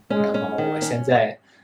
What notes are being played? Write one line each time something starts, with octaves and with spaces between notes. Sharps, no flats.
G#3 C#4
C#4
D#3
C#4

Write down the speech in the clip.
然后我现在